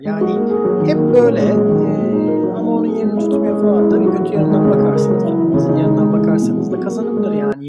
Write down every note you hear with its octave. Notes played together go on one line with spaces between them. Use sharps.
G#3
F#4
A#3
G#4
F#3
D#3
A#3
A#2
C#4
G#3
F#3
D#3
G#3
A#2
D#4
A#4
F#3
D#4
B3
G#4
G#3
E4
C#4
G#3
G#3
E4
F#3
F#4
F#3
D#3
G#3
C#3
G#3
A#4
F#3
E4
E3
C#3
D#4
G#3
G#3
E3
G#3
B2
F#3
F#4
A#3
G#4
G#3
G#4